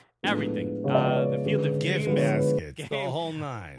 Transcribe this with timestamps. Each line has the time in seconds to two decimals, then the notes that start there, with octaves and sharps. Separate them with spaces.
0.23 A2 F3 G#3 B3 D4 B4
0.34 A4
0.84 C#3 F3 G#3 B3 C#5
0.95 D5
1.05 B4
1.15 C#5
1.46 D3 G#3 C#4 B4
2.07 D3 F3 G#3 B3 B4
2.17 C#5
2.27 B4
2.37 B4